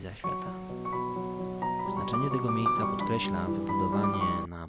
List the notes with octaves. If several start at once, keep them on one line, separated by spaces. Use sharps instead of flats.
F#3 C#6
F#3
B2
C#6
B2 B5
F#3
F#3
B2 A#5
B5
G3
C#6
B2
D6
B2 C#6
D6
B2
D6
G3
C#6
G2 B5
G3
E3
G2 B5
G3
D6
G3 D6
C#6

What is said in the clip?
zaświatami. Znaczenie tego miejsca podkreśla wybudowanie na